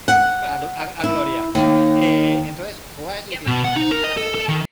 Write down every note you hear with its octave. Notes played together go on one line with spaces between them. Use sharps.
F#5
E4
D#2
B2
F#5
D#4
A#4
D#5
A4
A4
D#3